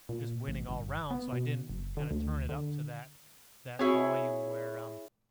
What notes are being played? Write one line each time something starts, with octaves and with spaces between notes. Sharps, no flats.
A#2
A1
G1
B3
B2
F#1
D3
D2
D3
C4 E4 F#4 G#4 C#5